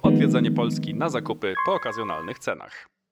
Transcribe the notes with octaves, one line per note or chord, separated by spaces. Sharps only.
D#3 F3 G#3 A#3 B3 D#4
C6 C#6 G#6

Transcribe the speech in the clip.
odwiedzanie Polski na zakupy po okazjonalnych cenach.